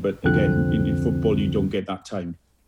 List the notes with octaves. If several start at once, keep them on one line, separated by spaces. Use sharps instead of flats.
C2 F2 D3 F3 C4 F#6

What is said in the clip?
But again, in, in football, you don't get that time.